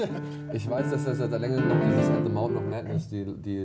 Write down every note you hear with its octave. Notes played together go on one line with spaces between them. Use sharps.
D3
C3
D3
C3
D3
F3
D#3
A3
C4
D4
F3
G3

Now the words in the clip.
ich weiß, dass das seit längerem noch dieses At the Mountain of Madness, die, die